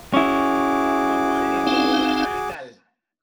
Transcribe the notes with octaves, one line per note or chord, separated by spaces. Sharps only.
C#4 E4 F#4 G#4 D6
C4 D#4 F5